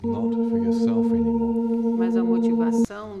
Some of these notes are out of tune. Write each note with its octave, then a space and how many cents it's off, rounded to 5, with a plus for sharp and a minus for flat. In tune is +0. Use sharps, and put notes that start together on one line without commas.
A#3 -20